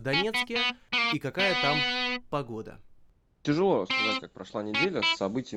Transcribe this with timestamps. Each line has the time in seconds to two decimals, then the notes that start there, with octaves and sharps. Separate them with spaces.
0.13 C#4
0.34 B3
0.56 B3
0.93 B3
0.98 A#3
1.39 B3
3.90 C4
4.74 C#4
5.03 E4